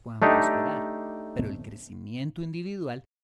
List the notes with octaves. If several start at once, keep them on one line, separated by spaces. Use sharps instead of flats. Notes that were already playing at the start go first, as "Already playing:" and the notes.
A3 D4 D#4 G4